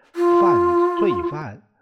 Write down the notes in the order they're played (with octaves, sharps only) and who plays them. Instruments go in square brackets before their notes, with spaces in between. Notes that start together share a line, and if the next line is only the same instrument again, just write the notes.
[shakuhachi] F4